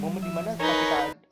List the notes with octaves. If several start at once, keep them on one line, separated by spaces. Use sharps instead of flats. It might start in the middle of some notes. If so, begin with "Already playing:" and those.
E5
D#4 A#4 B4 C#5 G#5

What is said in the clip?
momen di mana ketika